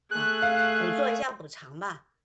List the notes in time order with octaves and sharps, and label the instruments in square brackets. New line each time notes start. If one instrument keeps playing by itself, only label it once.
[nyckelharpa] A3 G#4 [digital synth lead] F#6
[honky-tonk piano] F5